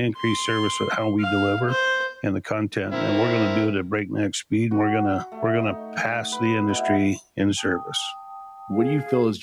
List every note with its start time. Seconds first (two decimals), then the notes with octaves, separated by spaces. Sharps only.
0.18 C6
1.20 F5
1.69 C5
2.92 C4 E4 A#4
4.71 F#4
5.32 A3
5.60 D#4
6.32 B4
6.69 B2 E4
7.57 G5 A5 D#6
8.71 G#4 F5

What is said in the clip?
increase service with how we deliver and the content, and we're going to do it at breakneck speed, and we're going to we're going to pass the industry in service. What do you feel is